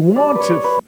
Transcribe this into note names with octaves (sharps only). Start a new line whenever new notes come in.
G3 D4 D5
B4 C#5
B4